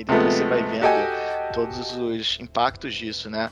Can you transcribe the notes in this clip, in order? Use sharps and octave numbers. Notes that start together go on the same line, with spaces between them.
C3 F3 G#3 A3 B3
F#4 G4 A4 D#5 G5 G#5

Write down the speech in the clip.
E depois você vai vendo todos os impactos disso, né?